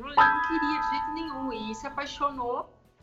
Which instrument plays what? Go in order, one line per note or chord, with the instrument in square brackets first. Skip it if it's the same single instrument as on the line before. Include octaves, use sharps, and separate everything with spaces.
[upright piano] A5 B5 D#6 E6 G6 G#6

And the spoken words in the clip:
Eu não queria de jeito nenhum. E se apaixonou